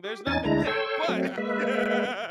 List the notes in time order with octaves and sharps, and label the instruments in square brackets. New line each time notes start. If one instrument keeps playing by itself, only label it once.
[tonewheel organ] G4
E2 C#4 D#4 G#5 A6
D2 G#3 D4 E4 A#5
A4 C#5 G5 C6 C#6 E6
F#3 A3 C4
G#3 A#3 B4 E5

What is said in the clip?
There's nothing there, but